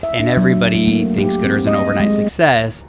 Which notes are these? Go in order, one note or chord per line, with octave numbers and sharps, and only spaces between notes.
E5
D4
F#3
A3
A#3
G4
C4
D#5
G#3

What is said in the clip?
And everybody thinks Goodr is an overnight success.